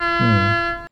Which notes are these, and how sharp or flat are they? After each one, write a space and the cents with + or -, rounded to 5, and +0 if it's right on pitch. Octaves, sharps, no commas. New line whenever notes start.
F4 -45